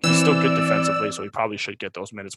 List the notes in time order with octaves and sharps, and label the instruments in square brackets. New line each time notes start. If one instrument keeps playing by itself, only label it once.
[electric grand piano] E3 [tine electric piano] C4 [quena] D5 [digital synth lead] E6